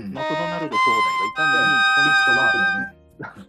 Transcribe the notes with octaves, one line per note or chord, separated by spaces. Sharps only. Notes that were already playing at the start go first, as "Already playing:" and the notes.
D#4
C6
G5 D#6